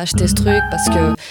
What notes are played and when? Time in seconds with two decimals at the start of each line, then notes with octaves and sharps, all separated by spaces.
0.12 C2 G2 G#3
0.47 G5 G#5 G6
0.86 E2 A3 E4 A5 D#6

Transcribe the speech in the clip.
acheter ce truc parce que